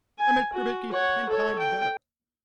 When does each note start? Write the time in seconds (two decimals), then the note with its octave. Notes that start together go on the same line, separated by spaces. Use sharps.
0.19 G#5
0.53 F#4
0.92 C#5 F#5
1.29 A4 C#5
1.59 G5